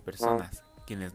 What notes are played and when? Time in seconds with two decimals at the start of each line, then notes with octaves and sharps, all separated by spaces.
0.21 A#2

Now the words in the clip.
personas quienes